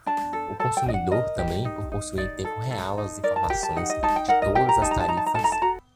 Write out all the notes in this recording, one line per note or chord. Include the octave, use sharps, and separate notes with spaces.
D4 A5
A4
A4 A5
G5
D4 D#5
F#5
A#4 D#5
G4
D#4
D#4
D#4 D5
A4
A4
D#4
A#4 D5
A5
G4 G5
A5
D#4 F#5
D#5
D#4 A5
G5
A#4 F#5
D#5
G4 G5
A#5
D#4 A5
A#5
A5
D#4 A#5
A5
A#5
A4 A5
A#5
A5
F#4 A#5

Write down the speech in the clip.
O consumidor também, por possuir em tempo real as informações de todas as tarifas,